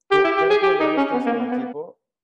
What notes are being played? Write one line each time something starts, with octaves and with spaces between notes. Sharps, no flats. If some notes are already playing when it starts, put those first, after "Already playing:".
G4
E4
G4
G#4
G4
D#4
C#4
B3
A#3
B3
B3